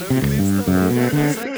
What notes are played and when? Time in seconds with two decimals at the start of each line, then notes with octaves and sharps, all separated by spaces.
0.10 C3
0.22 C#2
0.39 G2
0.68 F#2
0.90 B2
1.13 D3